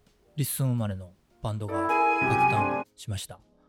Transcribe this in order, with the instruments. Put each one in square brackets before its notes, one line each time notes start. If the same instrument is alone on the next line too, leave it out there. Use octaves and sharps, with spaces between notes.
[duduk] E4 [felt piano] A4 D5
[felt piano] G#4 A#4 [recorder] G#5
[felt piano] C2 F#2 [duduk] G4
[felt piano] A3 C4 C6 [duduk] D4